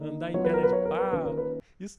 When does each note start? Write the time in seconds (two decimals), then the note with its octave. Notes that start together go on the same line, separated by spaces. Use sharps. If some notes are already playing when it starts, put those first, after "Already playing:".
Already playing: D#3 A#3 D#4
0.34 F#3 C#5
0.37 B3 F4
0.45 B4
0.53 A#4
0.63 B4
0.73 C#5
0.85 A#4
0.99 B4
1.11 D#3 A#3 C#4 F4 B4
1.24 A#4
1.38 B4